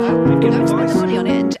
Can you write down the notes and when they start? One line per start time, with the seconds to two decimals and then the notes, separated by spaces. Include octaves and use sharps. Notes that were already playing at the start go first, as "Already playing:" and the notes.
Already playing: A#3
0.08 E3
0.25 C#3
0.43 A#3
0.60 E4
0.77 E4
0.94 F#3
1.12 A#3
1.28 C#4